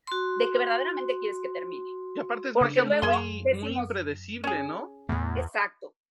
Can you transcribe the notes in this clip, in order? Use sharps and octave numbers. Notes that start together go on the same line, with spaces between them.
F#4 C6
C#3 D4
F#2 G#4 F5 C6
C#4 G#4
E2 A2 A3 B3